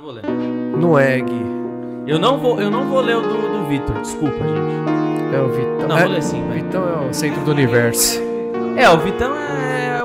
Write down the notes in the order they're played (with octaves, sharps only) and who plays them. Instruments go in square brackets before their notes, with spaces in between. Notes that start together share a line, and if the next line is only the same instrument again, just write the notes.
[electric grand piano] D4
[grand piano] B2 [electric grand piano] D#4
[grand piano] B2
F4
B2
[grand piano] D#3 [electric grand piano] D4
[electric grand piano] D#4
[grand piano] G#3
[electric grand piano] F4
[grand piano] D4 [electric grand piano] G#4
[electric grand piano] G#4
A#4
[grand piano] D4
[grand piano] A#3 [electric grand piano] A#4
[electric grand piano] G#4
[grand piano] D#3
[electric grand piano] F#4
[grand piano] D#4 [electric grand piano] F4
[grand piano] A#3
[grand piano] D3 [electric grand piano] D#4
[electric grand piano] D4
[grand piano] F2
[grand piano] D3 [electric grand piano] D#4
[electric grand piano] D4
[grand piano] D4
[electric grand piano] F4
[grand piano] A#3 [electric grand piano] F4
[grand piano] A#3
[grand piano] A#2 [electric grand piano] F#4
[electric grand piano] B4
A#4
[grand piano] A#2 [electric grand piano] G#4
[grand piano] D3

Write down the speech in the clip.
vou ler. Noeg. Eu não vou, eu não vou ler o do, do Vitor, desculpa, gente. É o Vitão. Não, é, vou ler sim, vai. Vitão é o centro do universo. É, o Vitão é